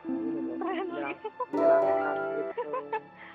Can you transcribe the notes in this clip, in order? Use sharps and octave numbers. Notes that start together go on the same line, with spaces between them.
C4 E4
D4 E4 G4 B4 A#5
G3
F6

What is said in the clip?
ini loh Friendly. menyerang- menyenangkan gitu